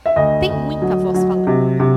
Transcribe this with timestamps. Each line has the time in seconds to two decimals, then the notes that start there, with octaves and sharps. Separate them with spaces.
0.06 E5
0.16 D2 D#5
0.49 D2
0.82 F#3
1.14 F#3
1.47 C3
1.80 C3